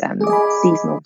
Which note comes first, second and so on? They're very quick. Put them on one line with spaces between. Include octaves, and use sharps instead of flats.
G#4 D6 D#5 G#5 B5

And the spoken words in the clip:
um, seasonal